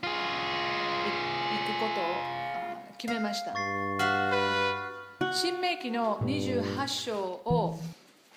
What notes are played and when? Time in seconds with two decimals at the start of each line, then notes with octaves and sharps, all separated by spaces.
0.03 F4 G#4
3.08 F5
3.55 G2 C#6 A6 C7
3.99 F#4 E5 F5 F6 F#6
4.32 B4
5.21 F#4
6.21 G2 A#2
7.50 E3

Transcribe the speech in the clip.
あ行くことをあ決めました。新明記の28章を